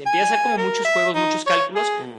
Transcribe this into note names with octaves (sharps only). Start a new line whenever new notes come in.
G#5
A#4
E5
D#4
C#5
G#4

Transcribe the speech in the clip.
Empieza a hacer como muchos juegos, muchos cálculos mm.